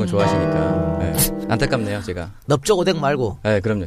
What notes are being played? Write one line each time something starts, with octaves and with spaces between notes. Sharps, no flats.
D#3 E3 G3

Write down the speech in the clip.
걸 좋아하시니까 음. 네. 안타깝네요, 제가. 넓적 오뎅 말고 네, 그럼요.